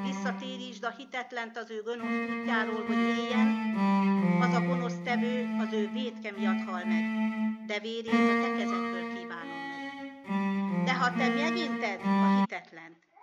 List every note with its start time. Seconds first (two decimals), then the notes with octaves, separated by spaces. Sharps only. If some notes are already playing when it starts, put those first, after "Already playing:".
Already playing: G3
2.00 A#3
2.45 A#3
2.87 A#3
3.31 A3
3.74 G3
4.18 F3
5.05 A3
6.36 A3
6.79 A3
8.09 A#3
8.53 A#3
9.40 C#4
10.26 G3
10.70 F3
11.13 A#3
12.01 G3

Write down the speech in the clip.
visszatérítsd a hitetlent az ő gonosz útjáról, hogy éljen, az a gonosz tevő az ő védke miatt hal meg, de vérét a te kezedből kívánom meg. De ha te meginted a hitetlent,